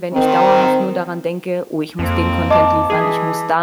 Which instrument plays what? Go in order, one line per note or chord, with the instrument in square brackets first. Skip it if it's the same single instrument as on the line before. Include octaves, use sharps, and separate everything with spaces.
[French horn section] D#3 C4
[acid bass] F2 [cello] A#3 C4
[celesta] D#5 [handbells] A5 D6
[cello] E3 [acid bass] G#4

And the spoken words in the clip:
wenn ich dauerhaft nur daran denke, oh, ich muss den Content liefern, ich muss da